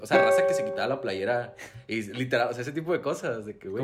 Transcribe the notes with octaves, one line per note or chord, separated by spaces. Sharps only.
G4 C#5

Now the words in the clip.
O sea, raza que se quitaba la playera y literal, o sea, ese tipo de cosas, de que, güey.